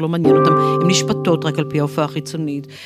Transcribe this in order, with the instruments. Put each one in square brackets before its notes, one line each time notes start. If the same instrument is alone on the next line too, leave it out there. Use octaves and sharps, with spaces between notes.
[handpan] D3 C4 G4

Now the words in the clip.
לא מעניין אותן, הן נשפטות רק על פי ההופעה החיצונית,